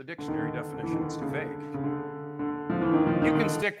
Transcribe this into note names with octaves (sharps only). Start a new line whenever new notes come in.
D3
D#3
D3
D3
E3
D#3
D3
C#3
D3
C#3
D3
D3
F3
E3
D#3
F3
D#3
D3